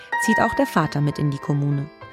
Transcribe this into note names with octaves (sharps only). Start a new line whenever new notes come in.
A#5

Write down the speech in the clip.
zieht auch der Vater mit in die Kommune.